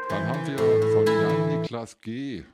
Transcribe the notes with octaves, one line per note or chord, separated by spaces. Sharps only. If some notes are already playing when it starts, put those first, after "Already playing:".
Already playing: A#4 C5
E3
E3
A2
A2
E3 E4
E3